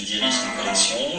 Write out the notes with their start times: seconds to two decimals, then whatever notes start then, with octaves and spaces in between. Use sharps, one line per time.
0.21 C3 E5
0.32 B2
0.44 A#2
0.55 G#2
0.65 G2 F5
0.74 E5